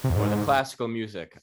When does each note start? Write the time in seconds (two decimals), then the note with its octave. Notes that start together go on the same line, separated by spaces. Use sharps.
0.04 C3
0.10 E2
0.16 G#2